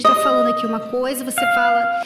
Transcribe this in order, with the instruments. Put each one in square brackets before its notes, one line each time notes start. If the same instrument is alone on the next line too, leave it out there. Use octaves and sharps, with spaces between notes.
[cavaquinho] D#5
[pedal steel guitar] F5